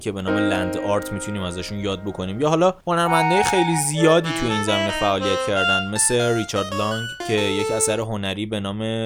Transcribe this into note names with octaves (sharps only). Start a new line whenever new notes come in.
C4 D#4 A#4
F#5 G#5 A#5
A4 D5
E3
A4
E4
D#4
C4
F5
A5
F5
D#5
C#5
F#6
F4
A4
A4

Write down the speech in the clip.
که به نام land art می‌تونیم ازشون یاد بکنیم. یا حالا هنرمندای خیلی زیادی توی این زمینه فعالیت کردن مثل ریچارد لانگ که یک اثر هنری به نام